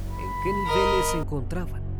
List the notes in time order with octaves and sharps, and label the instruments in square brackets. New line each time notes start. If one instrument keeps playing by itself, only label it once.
[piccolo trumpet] B5
[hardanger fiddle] A#4 D#5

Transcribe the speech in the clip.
en qué niveles se encontraban.